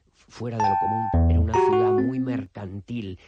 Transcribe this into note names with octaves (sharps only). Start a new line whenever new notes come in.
G5 A5
E2
F#4 G4 A#5
F#4
C4